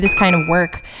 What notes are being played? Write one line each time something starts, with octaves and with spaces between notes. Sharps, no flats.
D#7
E6
D7